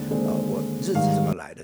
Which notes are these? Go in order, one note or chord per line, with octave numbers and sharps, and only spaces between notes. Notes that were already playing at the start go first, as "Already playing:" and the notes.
Already playing: D#2 D3 G#3 C4
D#2 D3 G#3 C4
G#2 D#3 G3 F5